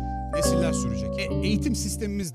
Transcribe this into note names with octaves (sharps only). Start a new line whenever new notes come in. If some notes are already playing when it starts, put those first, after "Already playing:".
Already playing: B1 B2 G3 B3 D4 G5
D5
C#2 C#3 G3 B3 C#5
D2 C#3 G3 D4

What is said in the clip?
nesiller sürecek. E, eğitim sistemimiz